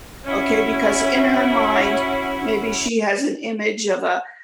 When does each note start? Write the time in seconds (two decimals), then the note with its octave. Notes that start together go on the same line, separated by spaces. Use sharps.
0.24 C#4 E4 F#4